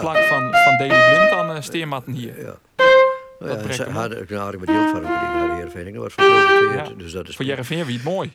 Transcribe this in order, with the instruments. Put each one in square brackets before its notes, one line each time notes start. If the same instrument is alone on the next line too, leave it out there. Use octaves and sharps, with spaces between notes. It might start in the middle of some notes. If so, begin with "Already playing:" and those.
[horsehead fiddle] D#5
F5
D#5
C5
D#4
F4
G4